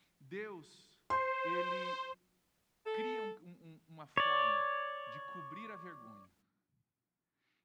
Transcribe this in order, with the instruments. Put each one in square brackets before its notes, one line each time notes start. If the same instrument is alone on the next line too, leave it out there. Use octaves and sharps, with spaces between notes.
[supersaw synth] C5 [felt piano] C6
[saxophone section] A4
[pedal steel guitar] C#5 D5